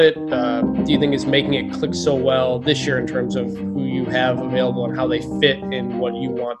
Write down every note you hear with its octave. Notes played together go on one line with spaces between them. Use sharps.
D#3
C4
C4
C#2
C#2
C#2
D#4
D#3
G2
C4
C4
F2
A#3
A#3
C3
C3
C3
C2
D#3
G3
G2
A#3
G2
G3
F3
D#4
C3
C3
G3
C3
D#3
D#2
D#3
G3
G3
G3
G3
F4
A#3
A#3